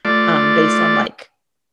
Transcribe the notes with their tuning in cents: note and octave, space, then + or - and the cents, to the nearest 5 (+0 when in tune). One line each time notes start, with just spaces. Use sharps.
A3 +0 F4 +0 D5 +0